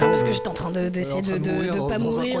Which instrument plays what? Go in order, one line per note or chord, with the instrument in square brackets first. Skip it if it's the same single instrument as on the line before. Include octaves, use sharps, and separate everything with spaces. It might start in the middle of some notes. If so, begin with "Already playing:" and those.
[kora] A4 B4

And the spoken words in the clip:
Ah, parce que j'étais en train de- d'essayer de, de de, de pas dans mourir